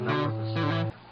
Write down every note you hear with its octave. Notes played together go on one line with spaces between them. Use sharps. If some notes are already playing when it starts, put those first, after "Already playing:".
Already playing: B2
D3
A2
E3
D3
E3